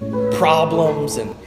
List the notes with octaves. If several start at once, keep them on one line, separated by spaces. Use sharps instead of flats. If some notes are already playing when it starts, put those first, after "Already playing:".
Already playing: A2 G#3 C#4 C#5
B4
A4